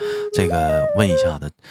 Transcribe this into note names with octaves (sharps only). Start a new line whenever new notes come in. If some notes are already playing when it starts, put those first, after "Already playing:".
Already playing: G#4
G#4
F5
D#5
D5
C5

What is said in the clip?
这个问一下子，